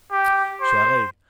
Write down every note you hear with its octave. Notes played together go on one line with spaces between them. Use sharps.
G4
C5